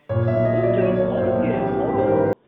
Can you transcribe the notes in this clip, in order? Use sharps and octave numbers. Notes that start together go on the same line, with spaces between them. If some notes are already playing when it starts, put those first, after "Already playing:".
A#2 C#5
B1 E5
F#3 D#5
F#3 D5
B1 C#5
A#3 C#5
A2 C5
B1
A1 G4
E3
G#2 G4
C5
A1 A#4
B4